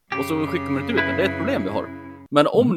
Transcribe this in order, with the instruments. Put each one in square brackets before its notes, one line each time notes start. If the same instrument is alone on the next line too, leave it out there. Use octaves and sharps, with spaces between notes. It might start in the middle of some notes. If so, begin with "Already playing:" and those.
[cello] F#2 C#3 [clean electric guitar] G4
[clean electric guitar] E4 B4